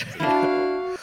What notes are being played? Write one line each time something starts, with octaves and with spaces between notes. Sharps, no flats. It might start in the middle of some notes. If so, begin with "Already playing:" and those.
D4 E4 F#4 F5